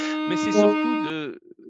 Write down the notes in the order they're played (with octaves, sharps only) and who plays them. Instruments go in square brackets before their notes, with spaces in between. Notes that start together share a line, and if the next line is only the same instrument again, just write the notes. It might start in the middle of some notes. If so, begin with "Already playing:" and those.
Already playing: [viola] D#4
[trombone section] G#3